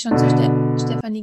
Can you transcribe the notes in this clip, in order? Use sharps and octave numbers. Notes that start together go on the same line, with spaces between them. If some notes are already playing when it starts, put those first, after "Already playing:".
B2 D3